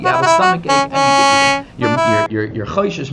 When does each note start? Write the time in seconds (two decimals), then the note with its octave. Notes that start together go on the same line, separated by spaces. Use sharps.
0.05 F#4
0.12 E4
0.22 F#4
0.26 E4
0.41 F#4
0.69 C#4
0.93 C#4
1.82 D4
1.97 E4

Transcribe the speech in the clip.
You have a stomach ache and you, you're, you're, you're, you're, choishes.